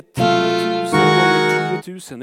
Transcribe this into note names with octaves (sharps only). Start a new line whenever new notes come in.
C3 F#3 A3 F4 F5
D#3 G#3 D#4 F#4 G#4 A#4 F#5 C#6